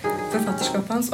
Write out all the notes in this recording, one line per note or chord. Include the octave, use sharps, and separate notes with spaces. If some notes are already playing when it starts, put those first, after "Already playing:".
G2 D#3 F#3 G#4
G#4
G4
C#4
D#3 F#3 C4